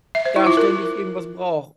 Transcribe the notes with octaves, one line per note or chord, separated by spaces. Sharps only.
E5
C5
E4
F4
A#4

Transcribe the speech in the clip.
da ständig irgendwas braucht.